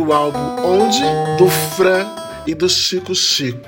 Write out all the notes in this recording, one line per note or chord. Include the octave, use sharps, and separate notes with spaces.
E4
B3
B3
G4
D#3
D#3
E4
E4
E4
E4